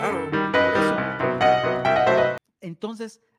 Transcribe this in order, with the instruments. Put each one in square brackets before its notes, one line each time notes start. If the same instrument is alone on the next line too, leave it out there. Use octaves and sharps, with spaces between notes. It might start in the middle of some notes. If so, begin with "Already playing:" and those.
Already playing: [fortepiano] A4
F#2
D#3 G3
F#2 B4 D#5
D#3 G3
C2
C3 F#3 B3
C2 D#5 F#5
C3 F#3 B3
C2 E5 G5
D#5 F#5
C3 F#3 A3 C5 E5
B4 D#5